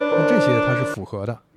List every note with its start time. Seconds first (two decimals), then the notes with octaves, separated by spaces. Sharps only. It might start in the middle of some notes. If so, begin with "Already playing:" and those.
Already playing: D4 B4 C#5
0.11 A#4 C5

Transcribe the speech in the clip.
那这些它是符合的。